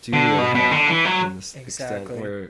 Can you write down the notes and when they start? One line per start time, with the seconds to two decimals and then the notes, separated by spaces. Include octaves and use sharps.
0.13 D3
0.38 B2
0.55 B2
0.71 D3
0.88 E3
1.05 F#3